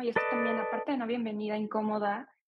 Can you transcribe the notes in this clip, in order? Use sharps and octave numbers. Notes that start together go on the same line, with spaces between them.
A4 B4 D5 D#5 A5